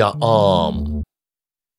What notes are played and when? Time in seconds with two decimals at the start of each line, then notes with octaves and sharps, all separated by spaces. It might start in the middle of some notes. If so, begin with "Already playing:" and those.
0.14 D3
0.33 F#3
0.54 A3
0.75 D#2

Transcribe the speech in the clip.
a um.